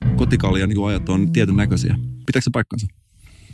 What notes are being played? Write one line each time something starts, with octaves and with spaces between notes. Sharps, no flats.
B1
E1
F#2
E3
B1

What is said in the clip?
kotikaljan juojat on tietyn näköisiä. Pitääkö se paikkansa?